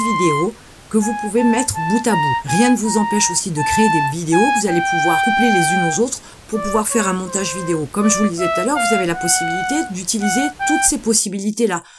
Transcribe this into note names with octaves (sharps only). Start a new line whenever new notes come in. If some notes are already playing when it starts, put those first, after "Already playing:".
Already playing: C6
G#5
A5
A5
A#5
G#5
A#5
A5
G#5
G5
D5
C#5
C5
D5
E5
F5
F#5
F#5
G5